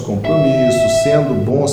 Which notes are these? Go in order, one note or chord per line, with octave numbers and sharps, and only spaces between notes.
E5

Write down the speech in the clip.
compromissos, sendo bons